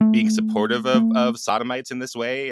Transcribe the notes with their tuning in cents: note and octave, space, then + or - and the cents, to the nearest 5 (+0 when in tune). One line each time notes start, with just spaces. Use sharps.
A3 -20
A3 +45